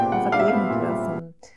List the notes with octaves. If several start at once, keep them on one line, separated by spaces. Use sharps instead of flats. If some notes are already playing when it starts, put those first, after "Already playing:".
Already playing: A#2 G3 B3 D4 G5
G3 F#5
D4 F5
E5
B3 F5
A#2
G3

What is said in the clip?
vergeben dürfen